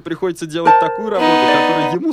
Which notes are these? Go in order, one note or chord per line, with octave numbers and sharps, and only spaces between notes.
A#4 C5 A5
B3 D#4
D5